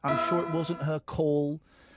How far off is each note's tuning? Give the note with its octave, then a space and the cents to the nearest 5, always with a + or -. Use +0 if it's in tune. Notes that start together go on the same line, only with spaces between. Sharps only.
B3 +0 E4 +45 E5 -20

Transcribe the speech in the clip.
I'm sure it wasn't her call.